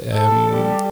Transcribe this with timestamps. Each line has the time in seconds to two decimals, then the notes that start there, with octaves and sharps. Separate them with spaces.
0.14 A4
0.51 G3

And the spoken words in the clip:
Um,